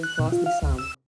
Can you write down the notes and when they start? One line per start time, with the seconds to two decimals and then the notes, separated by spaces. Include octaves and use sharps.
0.03 F#6
0.19 B2
0.32 F4
0.46 F5
0.63 D2
0.78 E6